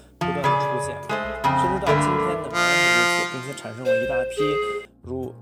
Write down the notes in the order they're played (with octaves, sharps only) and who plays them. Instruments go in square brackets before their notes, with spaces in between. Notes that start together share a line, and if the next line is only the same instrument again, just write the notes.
[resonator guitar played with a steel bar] F3
C#3 G#4 D5
G#3 A3 C5
F2 C#3 C4
G2 D3 A3 A#3
[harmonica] F3
[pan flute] C5
G#4